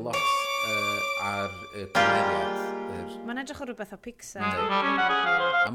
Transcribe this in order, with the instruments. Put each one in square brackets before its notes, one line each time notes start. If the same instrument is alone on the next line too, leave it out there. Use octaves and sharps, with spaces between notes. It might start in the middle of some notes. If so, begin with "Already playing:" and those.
[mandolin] C#5 [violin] D6
[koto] G3 G#3 A#3 F4 G4
[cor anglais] G#3
A4
G3
C#4
F#5
G#4
F5
C5
F5